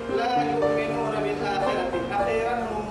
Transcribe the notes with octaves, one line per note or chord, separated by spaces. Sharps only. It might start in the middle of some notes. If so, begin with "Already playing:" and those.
Already playing: A#3 C5
C4
D3
D3 D5
D3
D3
A#3
D5
C4 C5
A#2 C5
A#2 D5
A#2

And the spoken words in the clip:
لا يؤمنون بالآخرة. أخيرا هم